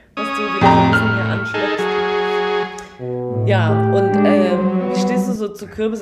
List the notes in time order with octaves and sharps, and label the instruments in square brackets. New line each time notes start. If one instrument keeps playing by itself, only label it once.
[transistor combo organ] C#4 D#6
[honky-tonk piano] F2 G4 A#5 [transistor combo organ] A2
[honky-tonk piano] F6
[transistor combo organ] D#4 G#4 A4
F#3 G#4
[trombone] B2
[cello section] A2
[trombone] G4
[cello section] G#3 D4
[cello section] F#3 G3 [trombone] C5
[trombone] B3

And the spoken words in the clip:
was du wieder für Wissen hier anschleppst. Ja, und äh, wie stehst du so zu Kürbis?